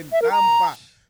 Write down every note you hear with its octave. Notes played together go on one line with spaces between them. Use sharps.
E5
A#4
A#5